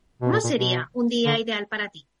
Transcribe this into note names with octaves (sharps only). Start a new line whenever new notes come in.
B2
A#2
A#2
B2
D3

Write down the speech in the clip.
¿Cómo sería un día ideal para ti?